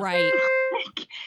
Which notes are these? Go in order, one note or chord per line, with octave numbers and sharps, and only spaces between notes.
C5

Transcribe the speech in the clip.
Right. like,